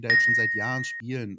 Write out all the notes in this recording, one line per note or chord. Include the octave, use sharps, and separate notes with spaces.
A#6